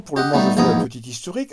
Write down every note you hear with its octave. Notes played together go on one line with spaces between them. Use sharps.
G4 D#5 F#5
G3 A3 B3 D#4
A#1 E2 G#2 B3 A#5 D#6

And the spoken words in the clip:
Pour le moment, je fais un petit historique.